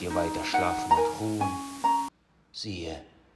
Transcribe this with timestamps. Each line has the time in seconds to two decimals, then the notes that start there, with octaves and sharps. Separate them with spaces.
0.10 D#4
0.53 D#4 F#5
0.91 A#5
0.97 A#4 G#5
1.40 C#4 G#5
1.84 C#4 A#5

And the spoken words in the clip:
ihr weiter schlafen und ruhen? Siehe,